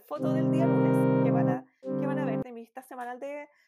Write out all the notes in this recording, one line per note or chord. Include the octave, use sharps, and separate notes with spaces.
C3 D#3 G3 C4
A#4
D3 G3 C4